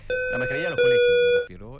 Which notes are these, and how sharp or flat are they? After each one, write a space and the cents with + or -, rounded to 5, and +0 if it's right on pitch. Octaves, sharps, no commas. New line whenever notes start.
B4 +40
B4 -30